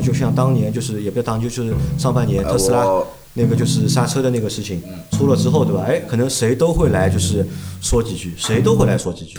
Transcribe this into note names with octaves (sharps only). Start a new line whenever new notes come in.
C3 E3 G#3
C#2 C3 E3
C3 E3 A3
G#2 E3 A3
F#2 D3 F3
B2 G3 B3 D4